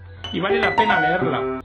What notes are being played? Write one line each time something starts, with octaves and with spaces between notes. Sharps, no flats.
F#7
G4
B6
A#5
F#5
C3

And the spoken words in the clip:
y vale la pena leerla.